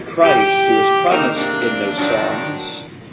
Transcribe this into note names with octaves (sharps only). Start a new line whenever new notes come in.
G4
A#2 C#3 A#3 C4 D#4
C3 A#3 D4
D#3 F3 F#3 D4